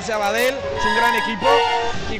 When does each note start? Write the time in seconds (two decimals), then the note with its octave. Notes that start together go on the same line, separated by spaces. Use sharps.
0.18 C#5
0.79 A#5 B5 G#6
1.42 A#4 F5 F#5 A5 A#5 F6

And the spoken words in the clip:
Sabadell, es un gran equipo. Y